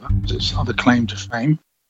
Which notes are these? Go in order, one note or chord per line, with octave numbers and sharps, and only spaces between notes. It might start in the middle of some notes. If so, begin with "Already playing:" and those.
G2
G#2
F2
G2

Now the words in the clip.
That was its other claim to fame.